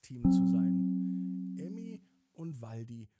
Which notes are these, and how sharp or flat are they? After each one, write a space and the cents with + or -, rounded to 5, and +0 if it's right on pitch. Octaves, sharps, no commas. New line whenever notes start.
F#3 +0 C4 +30